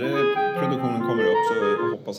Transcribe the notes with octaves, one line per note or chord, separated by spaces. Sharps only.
E4
G#4
G5
F3
C4
F4
A4
A#5
A#4
G#4
F4